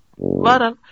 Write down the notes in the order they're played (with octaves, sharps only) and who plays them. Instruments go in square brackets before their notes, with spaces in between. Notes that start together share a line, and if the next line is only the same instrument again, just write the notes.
[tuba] F#1